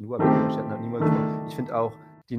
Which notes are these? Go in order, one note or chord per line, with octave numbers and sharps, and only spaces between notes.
D#3 A3 C4 G4
D#3 A3 D4